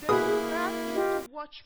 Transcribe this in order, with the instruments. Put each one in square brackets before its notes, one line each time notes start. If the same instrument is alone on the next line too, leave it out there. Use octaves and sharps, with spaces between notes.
[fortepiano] B2 D#6 [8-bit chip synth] A#3 E4 [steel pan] G#4 B4
[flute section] F4 G4 D#5